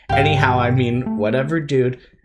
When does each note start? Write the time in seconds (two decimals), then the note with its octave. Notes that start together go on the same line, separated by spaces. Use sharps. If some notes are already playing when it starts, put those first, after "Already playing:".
0.09 C2 G#2 D#3 G4 F5
1.06 A3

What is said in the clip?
Anyhow, I mean, whatever, dude.